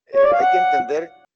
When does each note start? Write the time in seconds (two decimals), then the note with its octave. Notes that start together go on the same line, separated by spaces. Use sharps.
0.15 C#5
0.24 D5
0.32 F5
0.41 F#5